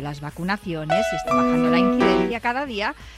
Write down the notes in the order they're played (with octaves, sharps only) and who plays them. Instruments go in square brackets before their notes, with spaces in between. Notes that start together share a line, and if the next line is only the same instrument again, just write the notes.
[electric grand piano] E5 F#5
[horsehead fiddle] B3 [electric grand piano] E5 D6
[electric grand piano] F#3 E4 G4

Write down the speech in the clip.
las vacunaciones y está bajando la incidencia cada día,